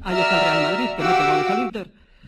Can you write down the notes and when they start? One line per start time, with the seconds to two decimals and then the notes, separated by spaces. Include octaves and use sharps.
0.12 F#4 D5 E5 A#5 E6 F6
0.98 F#4 G4 F5 F#5 D6 E6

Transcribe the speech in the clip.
Ahí está el Real Madrid, que mete goles al Inter.